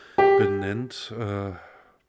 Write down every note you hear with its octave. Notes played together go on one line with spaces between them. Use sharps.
G4